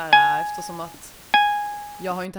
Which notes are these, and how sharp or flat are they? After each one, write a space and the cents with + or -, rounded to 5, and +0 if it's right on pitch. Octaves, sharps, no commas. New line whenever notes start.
G#5 +5
G#5 -10